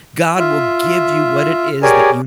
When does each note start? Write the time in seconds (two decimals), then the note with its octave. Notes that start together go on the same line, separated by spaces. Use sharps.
0.39 F4 E5
1.83 G4 G#4 A#4 C#5 D5 G#5